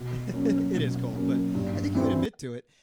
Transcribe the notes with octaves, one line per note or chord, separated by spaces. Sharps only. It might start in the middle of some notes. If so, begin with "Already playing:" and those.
Already playing: B2
F#3 A#3 C#4
B2
F#3 A#3 C#4
G2
E3 G3 C4